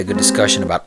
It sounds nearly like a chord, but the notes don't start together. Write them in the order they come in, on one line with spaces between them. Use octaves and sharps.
B3 G#3 C4 G4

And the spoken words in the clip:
a good discussion about